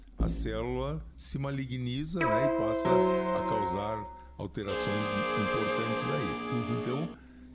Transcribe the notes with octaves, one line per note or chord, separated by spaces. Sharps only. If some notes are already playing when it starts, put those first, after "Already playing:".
A1
E4 C5
F#3
A#3 D4 G#4 C5 D6